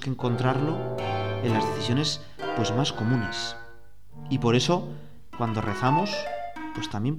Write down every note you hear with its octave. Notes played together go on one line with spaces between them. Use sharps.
A1 F#2 B2 A4 F5 G5
G#2 F#3 F4 A4 G5
D3 A3 G#4 C5 D5 E5
D#3 G4 B4 F5
A#2 F#6
D3 A#3
E4
E4
F#4
A5
D#5
D5
F5
D#4
D#4